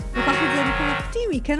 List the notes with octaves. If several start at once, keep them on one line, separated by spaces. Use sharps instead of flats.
G#2 D#3 F#3 F#4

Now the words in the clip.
לוקחת את זה למקום אופטימי, כן?